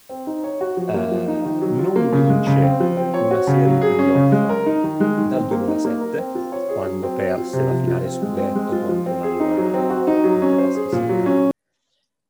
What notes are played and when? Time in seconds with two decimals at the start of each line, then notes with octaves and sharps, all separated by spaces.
0.09 C4
0.27 D#4
0.43 C#5
0.61 F#4
0.77 F3
0.94 A#3
1.11 F3
1.28 D#4
1.45 D#3
1.61 F#3
1.79 F4
1.96 A#3
2.12 C#3
2.29 G#3
2.47 C#3
2.63 C4
2.80 F3
2.97 C4
3.14 C#5
3.31 F#4
3.47 C#3
3.65 F#3
3.81 G#4
3.99 C#4
4.15 C#3
4.32 G#3
4.49 A#4
4.66 D#4
4.84 D#3
5.00 G#3
5.18 D#3
5.34 C4
5.51 A#3
5.68 D#4
5.85 A#3
6.01 A#4
6.18 C4
6.35 F4
6.52 C#5
6.69 G#4
6.86 F#3
7.03 C4
7.20 C5
7.37 F4
7.53 C3
7.71 F3
7.87 F4
8.05 C4
8.22 G#3
8.38 C4
8.55 G#3
8.72 F4
8.89 F3
9.06 C4
9.23 G#4
9.40 D#4
9.57 F#3
9.74 C4
9.90 F#4
10.07 D#4
10.24 F#3
10.42 C#4
10.58 C5
10.75 G#4
10.92 A#2
11.09 F#3
11.26 C#4